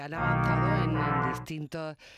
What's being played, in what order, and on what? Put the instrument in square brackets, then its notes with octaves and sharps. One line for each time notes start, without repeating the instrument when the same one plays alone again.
[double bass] B1 [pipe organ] D#3 A#3
[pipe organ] D3 E3 F3